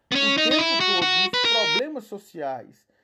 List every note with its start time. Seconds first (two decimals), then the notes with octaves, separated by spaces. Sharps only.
0.12 B3
0.15 C#4
0.38 D#4
0.51 D#4
0.59 E4
0.80 F#4
1.02 F#4
1.34 B4
1.45 A#4